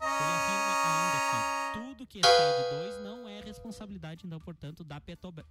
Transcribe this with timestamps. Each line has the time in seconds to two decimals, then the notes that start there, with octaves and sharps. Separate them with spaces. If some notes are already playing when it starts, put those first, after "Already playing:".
0.02 C#4 D#5 A#5
2.23 G#4 B4 F5 G5 C#6